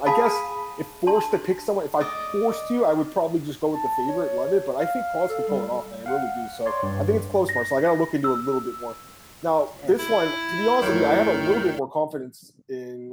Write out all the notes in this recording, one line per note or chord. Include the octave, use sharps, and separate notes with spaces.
G#4 F5 A5 B5
D4 A5 C6
D5 D#5
A5
C#5
F5
A4
G3
F5 F#5
C#5 D5 C6
G2
A#6
E6
E4
F#2 A2 D#3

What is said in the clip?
I guess if forced to pick someone, if I forced you, I would probably just go with the favorite, Levitt. But I think Puelles can pull it off, man. I really do. So I think it's close, Marcel. I got to look into it a little bit more. Now, yeah. this one, to be honest with you, I have a little bit more confidence in